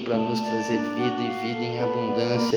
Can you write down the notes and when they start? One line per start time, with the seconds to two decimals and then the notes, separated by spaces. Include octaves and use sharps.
0.13 A3 A5
0.41 D5
0.68 A#3 D4
0.96 F#4
1.24 F5
1.52 A4
1.80 B3 B5
2.07 B3 D5
2.35 A#3 B5